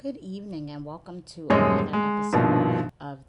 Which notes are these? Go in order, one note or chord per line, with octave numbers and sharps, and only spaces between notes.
D#1 F#2 G#3 G#4 C#5 D#5
G#3
A#1 G2 B2 D#3 F3